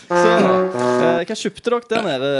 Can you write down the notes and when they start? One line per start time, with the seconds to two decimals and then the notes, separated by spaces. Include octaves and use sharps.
0.11 F3
0.43 F#3
0.74 B2